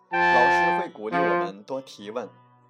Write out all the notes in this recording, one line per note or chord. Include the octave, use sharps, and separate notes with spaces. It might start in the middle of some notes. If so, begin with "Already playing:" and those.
F3 G5 A5
F3